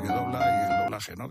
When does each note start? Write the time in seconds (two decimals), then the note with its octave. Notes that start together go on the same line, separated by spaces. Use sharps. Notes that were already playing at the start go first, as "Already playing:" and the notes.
Already playing: F#2 C#3 G#3 D4
0.09 F#5
0.40 F5
0.70 F5